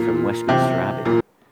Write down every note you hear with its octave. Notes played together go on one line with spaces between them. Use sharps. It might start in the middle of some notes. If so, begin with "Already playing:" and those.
Already playing: A#2
C3
A#2